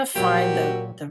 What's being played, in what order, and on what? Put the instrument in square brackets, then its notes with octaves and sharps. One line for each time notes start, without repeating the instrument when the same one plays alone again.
[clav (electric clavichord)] A#2 F#3 A#3 [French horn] F#4 [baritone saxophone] G4 [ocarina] A#4